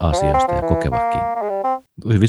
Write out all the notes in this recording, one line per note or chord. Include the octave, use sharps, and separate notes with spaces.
F3
G3
C4
F3
E3
A#3
A#3
G#3
G3
C4